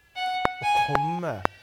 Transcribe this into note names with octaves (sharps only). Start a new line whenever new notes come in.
F#5
G#5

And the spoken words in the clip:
å komme